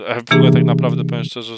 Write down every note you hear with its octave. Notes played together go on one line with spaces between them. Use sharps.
C3 E3 A#3 D4 G4 G#4